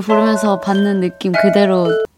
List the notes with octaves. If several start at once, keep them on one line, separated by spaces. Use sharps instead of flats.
C#5 D#5 E5 A5 C6
F#6
G6 G7
D#5 E5 G#5 F6 F#6 C#7
A4 F#6